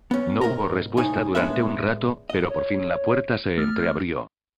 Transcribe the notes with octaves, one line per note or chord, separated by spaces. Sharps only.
B3 C#4
B1 G#2 A#4 D#5 A#5
C2 A2 D#4 G#5
A2 G#3 B3 D4 B4 E5
D#5
C#5
A3 F6